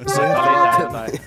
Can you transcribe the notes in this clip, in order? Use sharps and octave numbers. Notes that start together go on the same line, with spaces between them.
G4
C#5
G5
D5
F4